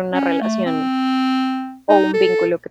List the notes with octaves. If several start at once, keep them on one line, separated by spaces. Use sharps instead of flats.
C#4
A3
C4
D#4
A4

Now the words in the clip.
una relación o un vínculo que